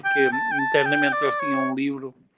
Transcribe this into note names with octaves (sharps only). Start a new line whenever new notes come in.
G5
A5
G5
A5
G5
D5
C#5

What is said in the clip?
que internamente eles tinham um livro